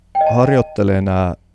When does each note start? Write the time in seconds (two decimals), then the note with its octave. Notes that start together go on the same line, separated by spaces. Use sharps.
0.15 G5
0.21 D#5
0.26 A5